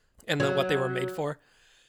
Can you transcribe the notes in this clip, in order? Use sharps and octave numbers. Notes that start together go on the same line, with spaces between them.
F#3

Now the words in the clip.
and the what they were made for.